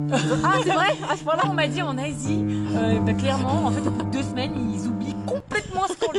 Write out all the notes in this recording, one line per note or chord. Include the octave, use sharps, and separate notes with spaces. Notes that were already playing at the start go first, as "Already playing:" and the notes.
Already playing: D3
D#3
D3
G#2
G#2
G2
G2
G#2